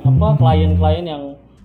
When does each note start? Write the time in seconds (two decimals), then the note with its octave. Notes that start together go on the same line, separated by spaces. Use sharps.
0.05 C3
0.16 E2
0.28 D3
0.40 B2
0.51 F2